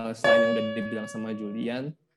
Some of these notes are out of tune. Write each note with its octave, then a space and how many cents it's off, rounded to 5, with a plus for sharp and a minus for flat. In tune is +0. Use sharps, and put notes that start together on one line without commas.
C#5 +35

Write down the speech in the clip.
selain yang udah dibilang sama Julian,